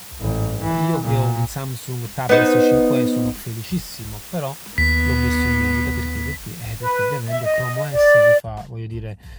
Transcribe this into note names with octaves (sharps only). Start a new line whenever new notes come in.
A1
E3
A#2
B3 D#4 C5
D#2 B3 B6
B4
E5
D#5
D5